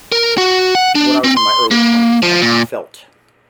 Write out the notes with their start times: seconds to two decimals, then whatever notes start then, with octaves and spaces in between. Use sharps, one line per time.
0.12 A#4
0.38 F#4
0.75 F#5
0.95 D4
1.24 C4
1.37 C6
1.71 A#3
2.23 F3
2.42 A#2